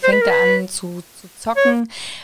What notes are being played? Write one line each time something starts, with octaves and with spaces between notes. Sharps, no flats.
C5
B4
A#4
B4
C#5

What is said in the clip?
fängt da an zu, zu zocken.